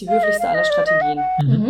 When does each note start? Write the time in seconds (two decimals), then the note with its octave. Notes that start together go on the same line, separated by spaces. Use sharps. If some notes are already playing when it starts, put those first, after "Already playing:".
0.08 F5
0.23 D#5
0.39 F5
0.54 D#5
0.70 D5
0.86 D#5
1.01 F#5
1.16 F#5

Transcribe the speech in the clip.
die höflichste aller Strategien. Mhm, Mhm.